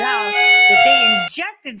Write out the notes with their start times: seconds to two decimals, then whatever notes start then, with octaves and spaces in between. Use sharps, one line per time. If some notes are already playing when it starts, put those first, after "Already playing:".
Already playing: G#4
0.33 F#5
0.75 F5